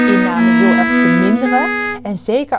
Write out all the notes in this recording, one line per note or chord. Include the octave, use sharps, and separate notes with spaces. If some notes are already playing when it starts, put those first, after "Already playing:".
Already playing: B3 D#4
A#3 E4
B3
G#4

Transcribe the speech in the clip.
inname heel erg te minderen. En zeker